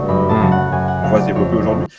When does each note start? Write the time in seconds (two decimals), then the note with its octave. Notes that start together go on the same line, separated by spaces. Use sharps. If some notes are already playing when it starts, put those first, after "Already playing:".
Already playing: C#3 F#3 A3 C#6
0.08 F#2 B5
0.29 A5
0.41 C#3 F#3 A3
0.51 F#5
0.72 F#2 G#5
0.88 F#5
1.03 C#3 F#3 A3 F5
1.20 D5
1.35 F2 C#5
1.67 C#3 F3 A3